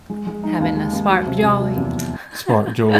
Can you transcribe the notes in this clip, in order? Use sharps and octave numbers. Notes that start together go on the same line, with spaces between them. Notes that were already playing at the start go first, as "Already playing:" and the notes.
G#3
G#3
D#4
D#2
G#3
D#2
F#3
C3
C3
F#3
E2